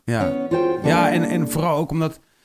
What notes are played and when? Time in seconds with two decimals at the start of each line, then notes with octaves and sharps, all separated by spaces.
0.20 B3 C#4 C#5
0.51 F4 F#4 G#4 C5 F5 G5
0.84 G3 A#3 D4 A4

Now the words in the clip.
Ja, ja en, en vooral ook omdat...